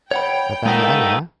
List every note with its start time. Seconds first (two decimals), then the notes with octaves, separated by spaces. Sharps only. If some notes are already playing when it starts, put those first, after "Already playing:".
0.11 C#5 F#5 G5 B5
0.66 G#3 A3 B3 D#4 A#4 F5 E6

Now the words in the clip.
Pertanyaannya,